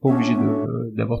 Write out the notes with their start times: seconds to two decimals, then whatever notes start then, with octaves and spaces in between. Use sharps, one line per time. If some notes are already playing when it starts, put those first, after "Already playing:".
0.07 C#4 D4 F#4 C#5 E5
0.33 B3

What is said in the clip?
pas obligé d'avoir